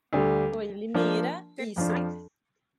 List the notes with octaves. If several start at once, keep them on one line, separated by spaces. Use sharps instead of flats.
D2 D3 G3
F3 A#3 D4
F2 F3 D4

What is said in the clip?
Foi Limeira, isso.